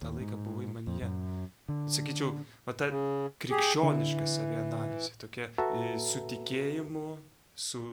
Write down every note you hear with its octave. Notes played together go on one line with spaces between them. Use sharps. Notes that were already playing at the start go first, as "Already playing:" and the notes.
D#2
G#2
F2
F#2
D3
C#3
G4 G#4
D3 E3
F#4 A4 B4 E5 A5 A#5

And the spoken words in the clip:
tą laiką buvai manyje. Atsakyčiau, va ta krikščioniška savianalizė, tokia su tikėjimu, su